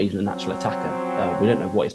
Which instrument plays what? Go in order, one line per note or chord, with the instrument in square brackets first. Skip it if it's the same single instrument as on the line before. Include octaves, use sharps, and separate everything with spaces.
[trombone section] F3 F#3 C4 C#4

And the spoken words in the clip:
even a natural attacker. Uh, we don't know what his